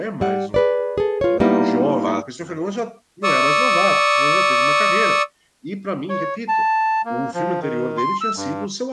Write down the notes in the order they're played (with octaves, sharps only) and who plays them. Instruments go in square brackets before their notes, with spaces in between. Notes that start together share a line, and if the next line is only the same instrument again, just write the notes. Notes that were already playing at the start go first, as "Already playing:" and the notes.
[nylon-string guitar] G3 F#5
G#4 B4 D5
G#4 A4
F4 C#5
G3 A#3 B3 D#4 E4
[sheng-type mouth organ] D5 C#6 D#6 E6
[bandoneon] C#5
A5
A#3
F3
D#3
C6
E6
G2